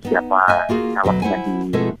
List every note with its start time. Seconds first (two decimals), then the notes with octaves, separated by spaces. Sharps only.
0.05 B3 D#4
0.48 D#5 E5 G#5
0.69 A#3 F4 F#4 G#4
1.03 D2 B2 F#3 B4
1.22 E4 C5 F#5 G#5
1.73 B2 G#3 A3 E4 G#4 A4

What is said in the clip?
siapa calegnya di